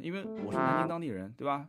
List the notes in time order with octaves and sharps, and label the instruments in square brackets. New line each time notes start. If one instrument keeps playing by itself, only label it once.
[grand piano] A3
G3
[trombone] C3 [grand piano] F3
[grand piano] D#3